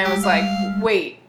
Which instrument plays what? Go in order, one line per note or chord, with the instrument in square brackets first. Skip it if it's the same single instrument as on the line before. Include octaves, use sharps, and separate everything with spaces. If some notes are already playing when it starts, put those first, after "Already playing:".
[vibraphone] G3 G#3 E6 [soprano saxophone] G4
[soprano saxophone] F5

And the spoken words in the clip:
I was like, wait,